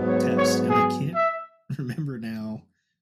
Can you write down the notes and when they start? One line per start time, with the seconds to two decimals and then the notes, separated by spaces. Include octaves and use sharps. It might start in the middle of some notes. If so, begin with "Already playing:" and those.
Already playing: G#2 F#3 B3
0.08 C#5
0.38 C#5
0.69 G#4
1.14 E5